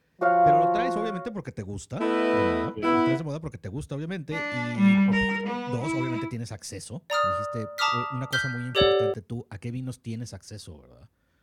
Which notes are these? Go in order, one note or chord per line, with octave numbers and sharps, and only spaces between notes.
F3 F#4 C#5 F5
A3 B3 E4 B4 D#5
B3 E4
D4
G3
A#4
B3
E4
D5 A#5 D#6 F6
A5 A#5 D6 D#6 F6 B6
F6 G6 B6 G7
G4 A4 C#5 D5 F#5